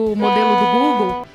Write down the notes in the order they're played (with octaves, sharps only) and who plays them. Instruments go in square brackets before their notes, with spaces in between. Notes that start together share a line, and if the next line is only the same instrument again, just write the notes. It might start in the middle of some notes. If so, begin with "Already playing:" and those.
[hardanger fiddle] B3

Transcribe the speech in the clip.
o modelo do Google